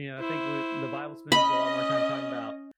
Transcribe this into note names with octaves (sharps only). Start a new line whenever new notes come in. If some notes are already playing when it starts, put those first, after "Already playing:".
E4 C5
C#4 D#5 B5